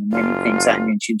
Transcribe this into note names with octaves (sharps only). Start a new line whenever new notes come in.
F#1 F4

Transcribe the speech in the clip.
the many things I mentioned